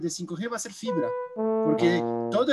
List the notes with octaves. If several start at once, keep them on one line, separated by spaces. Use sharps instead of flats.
B4
A3
A#2